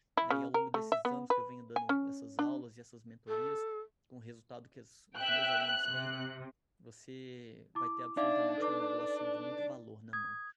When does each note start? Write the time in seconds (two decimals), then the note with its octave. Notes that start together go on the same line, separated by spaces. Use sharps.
0.17 E4
0.30 C#3
0.54 A#4
0.74 A3
0.92 E5
1.05 B3
1.30 B4
1.76 G#5
1.89 C#4
2.39 D4
3.28 A4
5.18 E5 G5 F#6
5.87 C3
7.75 E4 D6
8.17 D4 D#4 D5 E5 F5 D6
8.58 A4 B4 D6
10.13 D#6 G#6